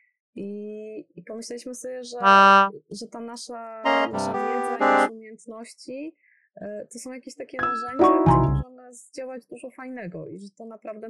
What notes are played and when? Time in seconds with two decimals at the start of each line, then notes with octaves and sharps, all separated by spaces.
2.23 G3
3.85 A#3 C#4 D#5 A#5 C6
4.13 G2 C3 G3
4.33 B3 G4
4.80 G#3 C4 D4 G4 G#4
7.59 E6 G#6
7.99 D#4 E4 F#4 D5 F#5 C#6
8.26 A#1 C3 E3 G#5 A#5 C6
8.44 C2 C#3